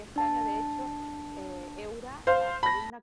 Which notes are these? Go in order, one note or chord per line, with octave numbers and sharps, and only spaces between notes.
D4 A5
C5 F5
A5 B5 A#6